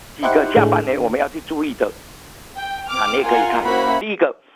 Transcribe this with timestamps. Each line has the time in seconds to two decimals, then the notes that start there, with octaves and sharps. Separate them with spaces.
0.23 D#4 E4 G4 C5 F#5
0.57 A2 D3 G#3 A3
0.93 D3
2.56 G5
2.88 C4 D6 F6
3.23 F4 A#4 F#5 G#5
3.64 A#3 C#4 E4 F#4 C5 B5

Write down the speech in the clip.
几个下半年我们要去注意的产业可以看。第一个，